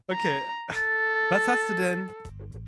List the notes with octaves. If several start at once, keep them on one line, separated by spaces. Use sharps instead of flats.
A#5
A4 A6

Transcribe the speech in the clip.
Okay. Was hast du denn